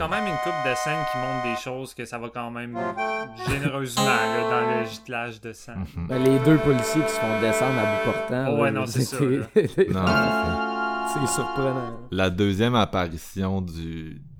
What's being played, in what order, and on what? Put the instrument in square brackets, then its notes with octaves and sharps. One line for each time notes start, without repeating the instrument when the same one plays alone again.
[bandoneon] D#5 F#5 C6
[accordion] C3 F3 F#3 F4
A3 G5
F#4
[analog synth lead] G#3 [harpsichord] C4
[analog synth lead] A3
[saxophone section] G2 A3
[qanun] A3 C#4 C5 [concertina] F4 F#4 C6 [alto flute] G#5 [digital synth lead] F6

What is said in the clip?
quand même une coupe de scènes qui montrent des choses que ça va quand même généreusement là, dans le giclage de sang. Mhm. Ben, les deux policiers qui se font descendre à bout portant. Oh, là, ouais, non, c'est ça, Non, c'est ça. c'est surprenant. La deuxième apparition du